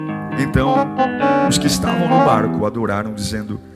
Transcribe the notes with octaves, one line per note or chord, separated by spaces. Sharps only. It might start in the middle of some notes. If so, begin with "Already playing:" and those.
Already playing: D#3
G#2
D#3
D#3
C4
G#2 C#4
B3 C4
D3 C#4
F#2
F#2
A#3
E2 C4
C#4
C4
E2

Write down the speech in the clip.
Então, os que estavam no barco adoraram, dizendo: